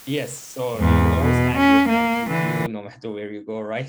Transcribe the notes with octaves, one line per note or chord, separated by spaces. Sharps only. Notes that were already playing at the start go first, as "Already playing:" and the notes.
E2 G#2
B2
C#4
A#3
D3 E3